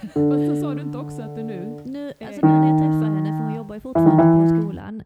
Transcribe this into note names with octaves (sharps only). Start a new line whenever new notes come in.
D3
D#3
E3
D#3
E3